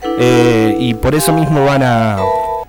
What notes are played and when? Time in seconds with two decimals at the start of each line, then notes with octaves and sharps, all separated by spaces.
0.02 D4 E4 A4 B4 F#5
1.17 G4 F5 G#5 C6
1.53 F5 G5
2.17 A#4 B4 E5 A5 B5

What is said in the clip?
Eh, y por eso mismo van a